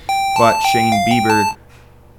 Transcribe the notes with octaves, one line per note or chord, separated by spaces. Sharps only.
G5
A5
G5
F5
G5
A5